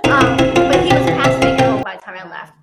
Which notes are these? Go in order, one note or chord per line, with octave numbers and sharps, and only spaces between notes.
F2 D#4
F2 E4
C3 E4
F2 F4
E3 F#4
C3 G4
E3
C3 E5
F2 F5
C3 G5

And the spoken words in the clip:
Um, um, but he was past a year old by the time I left.